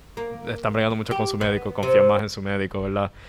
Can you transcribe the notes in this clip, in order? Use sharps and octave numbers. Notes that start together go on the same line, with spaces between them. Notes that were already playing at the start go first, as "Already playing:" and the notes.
A#3
G4
B3
C3